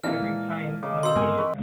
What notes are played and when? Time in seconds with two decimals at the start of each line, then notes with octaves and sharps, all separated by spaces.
0.04 A#2 E3 A#4 F5 A5 F6
0.22 G#3
0.83 C#3 A#3 D#5 D6
1.03 B2 C4 D#4 C6 E6
1.16 G2 G#3 B3 G4 A#4 G#5
1.38 E3 B4 B5 C#6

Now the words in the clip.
every time someone engages in